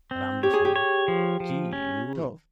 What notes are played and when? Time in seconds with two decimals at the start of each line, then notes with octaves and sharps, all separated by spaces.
0.11 C4
0.43 G4 C#5
0.53 G#4
0.65 G4
0.76 C#5
1.08 F3
1.40 F3
1.73 C#4